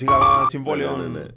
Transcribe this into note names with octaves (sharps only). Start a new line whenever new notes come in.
C#6
D6